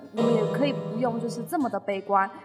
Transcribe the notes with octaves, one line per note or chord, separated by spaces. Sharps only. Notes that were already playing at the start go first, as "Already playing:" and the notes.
D#3 E3 G3 G#3 A#3